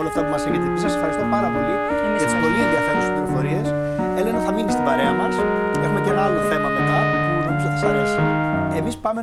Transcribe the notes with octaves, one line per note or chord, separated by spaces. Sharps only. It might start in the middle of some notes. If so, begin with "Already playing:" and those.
Already playing: G#4
D4
F3
D4
A#2
D4
D4 A#4
A#2
D4
F#3
D3
D4
F#3
D#4
B3 A#4
F#3
G#3
D3
G#3 D#5
G#3
D3
D3
D3 F5
G#3
D#3
F#2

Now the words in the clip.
όλα αυτά που μας έχετε πει. Σας ευχαριστώ πάρα πολύ Εμείς για τις ευχαριστούμε. πολύ ενδιαφέρουσες πληροφορίες. Έλενα, θα μείνεις στην παρέα μας. Έχουμε και ένα άλλο θέμα μετά που νομίζω θα σα αρέσει. Εμείς πάμε